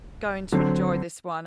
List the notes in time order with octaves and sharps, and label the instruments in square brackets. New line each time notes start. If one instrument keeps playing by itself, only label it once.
[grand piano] D3 F#3 C4